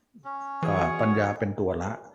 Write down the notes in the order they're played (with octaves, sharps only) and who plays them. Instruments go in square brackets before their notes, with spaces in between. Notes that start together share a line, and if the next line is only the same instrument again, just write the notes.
[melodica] C#4
[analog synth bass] E3 [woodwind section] F#4 G#4 C#5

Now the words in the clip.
ปัญญาเป็นตัวละ